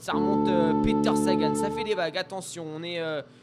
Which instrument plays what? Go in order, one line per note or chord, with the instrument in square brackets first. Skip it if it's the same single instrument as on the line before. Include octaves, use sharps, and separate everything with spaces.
[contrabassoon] D2 [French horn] A4